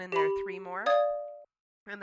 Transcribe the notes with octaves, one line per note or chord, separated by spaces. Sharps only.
G4 B5
D5 F5 D#6 G#6